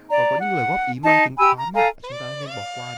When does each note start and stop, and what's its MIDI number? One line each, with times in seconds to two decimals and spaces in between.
0.10 0.37 74
0.10 0.37 82
0.40 0.94 78
1.03 1.24 63
1.03 1.24 81
1.38 1.50 67
1.38 1.50 80
1.38 1.50 83
1.38 1.50 88
1.58 1.68 82
1.74 1.88 69
1.74 1.88 77
1.74 1.88 80
1.74 1.88 82